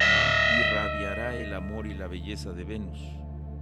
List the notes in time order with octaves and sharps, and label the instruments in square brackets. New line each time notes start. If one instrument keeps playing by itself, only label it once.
[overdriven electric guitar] D#5 E5